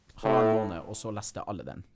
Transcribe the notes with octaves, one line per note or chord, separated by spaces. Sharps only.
A2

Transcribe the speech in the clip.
halvannen måned, og så leste alle den.